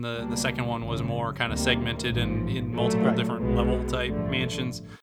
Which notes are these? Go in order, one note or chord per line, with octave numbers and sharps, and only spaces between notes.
C#2 B2 G3 A#3 D4
G#1 F#2 C#3
D2 C3 D#3 G3 A#3
A1 G#2 F3
A#2 F#3 A3
B1 B2 G#3 B3
A1 G2 D3 F3 A3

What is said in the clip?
The the second one was more kind of segmented and in multiple Right. different level type mansions.